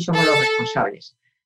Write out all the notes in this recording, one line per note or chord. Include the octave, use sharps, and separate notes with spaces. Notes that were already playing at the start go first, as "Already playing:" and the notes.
A4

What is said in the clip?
somos los responsables.